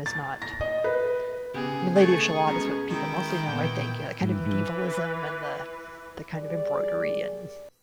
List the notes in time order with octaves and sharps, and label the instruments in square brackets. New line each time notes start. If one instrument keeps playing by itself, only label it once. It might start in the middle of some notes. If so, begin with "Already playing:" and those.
[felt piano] A6
A#6
D#5
B4
[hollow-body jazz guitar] C#3 B3 G4 [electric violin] G#4
[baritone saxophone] A3 [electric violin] G#4 C#6
[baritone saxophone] B2 [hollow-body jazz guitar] G#3 C#4 A#5
[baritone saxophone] D#3 [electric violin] E4 G5
[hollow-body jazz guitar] A#2 B3
[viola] E3 B4
[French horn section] G3 G#4 A#4 D5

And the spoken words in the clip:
is not i mean lady of shalott is what people mostly know i think yeah that kind mm-hmm. of medievalism and the the kind of embroidery and